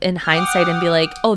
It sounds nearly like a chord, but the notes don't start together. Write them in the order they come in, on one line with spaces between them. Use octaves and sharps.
F6 D#6 G5 D6 F#5